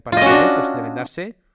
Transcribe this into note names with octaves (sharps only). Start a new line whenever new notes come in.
C#4 D4 F4 F#4 D#5